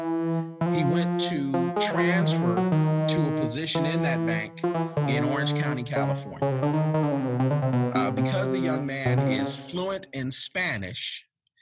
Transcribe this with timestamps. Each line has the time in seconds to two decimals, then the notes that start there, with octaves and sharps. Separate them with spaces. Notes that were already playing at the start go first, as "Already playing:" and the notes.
Already playing: E3
0.61 E3
0.66 F3
1.54 F3
1.76 G#3
1.91 E3
1.98 F3
2.21 D#3
2.32 E3
2.42 F3
2.57 F#3
2.72 D#3
3.75 E3
4.64 F3
4.74 E3
4.97 D3
5.06 C#3
5.14 D3
5.96 C#3
6.42 C#3
6.51 C3
6.62 D3
6.73 D#3
6.94 D#3
7.03 D3
7.12 C#3
7.20 C3
7.28 B2
7.40 C3
7.51 D3
7.62 C3
7.73 B2
7.95 C3
8.17 C3
9.05 B2
9.17 C#3
9.28 C3
9.39 C#3